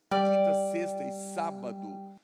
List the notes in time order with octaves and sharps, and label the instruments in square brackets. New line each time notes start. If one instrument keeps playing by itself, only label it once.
[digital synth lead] G3 [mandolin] D5